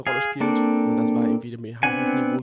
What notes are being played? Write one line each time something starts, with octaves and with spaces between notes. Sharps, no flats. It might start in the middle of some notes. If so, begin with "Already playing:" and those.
G#4 F5
A#3 C4 D4 A4
B3 C4 D4 F#5 G#5